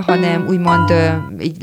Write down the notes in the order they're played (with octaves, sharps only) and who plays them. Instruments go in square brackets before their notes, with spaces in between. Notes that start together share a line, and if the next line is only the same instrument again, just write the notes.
[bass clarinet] G3 [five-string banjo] F#4
[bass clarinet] G2 [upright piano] B5 F6